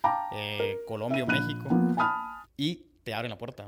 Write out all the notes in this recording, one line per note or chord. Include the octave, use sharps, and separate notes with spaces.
F5 G5 A5 A#5 D6
A#4
E5 D#7
A#1 B5 F#6 D#7
F3 A#3 B3
G#5 A5 B5 D#6 F6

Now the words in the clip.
eh, Colombia o México, y te abren la puerta.